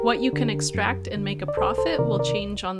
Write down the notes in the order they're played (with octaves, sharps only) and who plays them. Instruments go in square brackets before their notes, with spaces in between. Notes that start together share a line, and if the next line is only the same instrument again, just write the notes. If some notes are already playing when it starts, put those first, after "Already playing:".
Already playing: [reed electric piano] G4 A#4
D3
F#2
D3
D5
C2 A4 C5
A4 C5
C3 D#3 A#4 D5
A#4 D5
C2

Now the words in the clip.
what you can extract and make a profit will change on